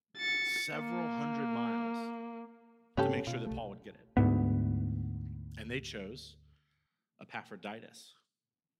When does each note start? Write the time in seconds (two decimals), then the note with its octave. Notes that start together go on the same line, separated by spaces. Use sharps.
0.17 A6 C#7
0.76 A#3
2.97 G#2 C#3 A#3 C#4 G4 A4
3.27 B2 F4
3.47 C2 A3
4.17 D2 G#2 B3